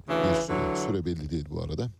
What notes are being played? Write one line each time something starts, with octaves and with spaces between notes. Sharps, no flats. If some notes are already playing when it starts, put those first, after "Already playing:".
D2 C#3 E3
D3 E3 F#3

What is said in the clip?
bir süre, süre belli değil bu arada.